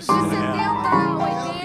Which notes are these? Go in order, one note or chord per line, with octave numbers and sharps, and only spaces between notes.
G#2 E3 G3 C6 D6
A5
A#5
B5
C6
C#3 E3 G3 B5 C#6
F5 G5